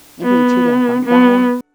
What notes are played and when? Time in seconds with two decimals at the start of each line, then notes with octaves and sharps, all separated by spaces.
0.23 B3
1.05 B3